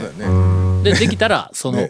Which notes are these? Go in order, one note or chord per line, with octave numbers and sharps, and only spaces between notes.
F#2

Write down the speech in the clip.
そうだね。でできたら そのね。